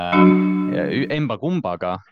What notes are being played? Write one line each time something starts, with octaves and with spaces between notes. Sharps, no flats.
F#3 D4 F#4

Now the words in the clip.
Emba kumbaga